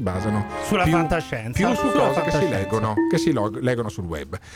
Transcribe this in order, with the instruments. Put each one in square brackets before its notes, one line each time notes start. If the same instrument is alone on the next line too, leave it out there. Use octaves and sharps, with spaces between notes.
[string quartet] D2 A2 F#3 G#3 A3 G#4
D#4 F4 G#4 C#5 D#5
C4 G5
[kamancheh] D4 A5
[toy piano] E4